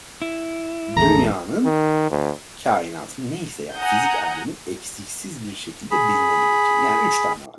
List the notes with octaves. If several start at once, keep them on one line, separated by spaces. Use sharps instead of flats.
E4
A1 E2 G#2 A3 G#4 A#5
D#3
D2
F#5 G#5 A#5 D#6 G6
G#4 B5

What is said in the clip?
dünyanın kainatın neyse yani fizik alemin eksiksiz bir şekilde bilinebileceği. Yani üç tane var.